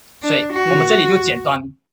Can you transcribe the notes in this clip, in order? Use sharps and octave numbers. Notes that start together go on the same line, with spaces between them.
D4
F#4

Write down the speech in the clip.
所以我们这里就简单，